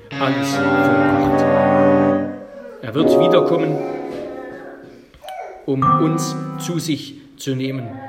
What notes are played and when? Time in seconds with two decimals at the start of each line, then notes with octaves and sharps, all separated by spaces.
0.12 C#3
0.52 G2 B3 F5
1.32 C#5 D#5
2.98 B3 C#4 D#4 F4 F#4 G#4
5.82 D#3 F#3 B3 C4 D6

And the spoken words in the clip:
alles vollbracht. Er wird wiederkommen, um uns zu sich zu nehmen